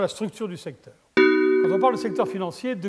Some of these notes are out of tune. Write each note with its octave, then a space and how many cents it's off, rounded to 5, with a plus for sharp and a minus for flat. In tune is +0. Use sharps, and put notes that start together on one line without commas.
B3 +0 D#4 +0 F#4 +40